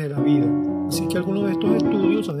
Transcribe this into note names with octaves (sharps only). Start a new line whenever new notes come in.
C#3 D4 F#4
F#2
F#2
E3
E3
E3
E2 D4 F#4
C#4 E4
E2
C#4 E4